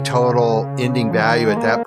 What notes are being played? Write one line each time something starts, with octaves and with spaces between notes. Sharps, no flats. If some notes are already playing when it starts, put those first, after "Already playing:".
Already playing: C#3
F3
D#3
G#3
A#3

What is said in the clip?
total ending value at that